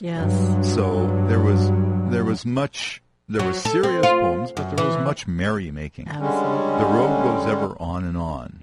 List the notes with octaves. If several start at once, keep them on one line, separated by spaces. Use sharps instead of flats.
G2 F#3
F#3
A4
C4
F4
F#2
E3
D3 G3 G#3 C#4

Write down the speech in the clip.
Yes. So there was there was much there was serious poems, but there was right. much merrymaking. Absolutely. The road goes ever on and on.